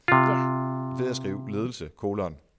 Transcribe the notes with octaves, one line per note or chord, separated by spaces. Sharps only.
C3 F4